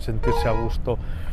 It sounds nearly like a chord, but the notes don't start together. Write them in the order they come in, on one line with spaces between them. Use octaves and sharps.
A#4 B5 A#5 G#5